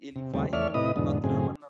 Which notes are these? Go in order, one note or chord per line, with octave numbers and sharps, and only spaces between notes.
C3
D#2 C#3 G3 A3 C4
E2 A3 C#5 D5 E5 F6
A2 C3 E4 B4 D#5 D#6
E2 G#2 B2 D3
F#2 A2 C#3 C4 G#4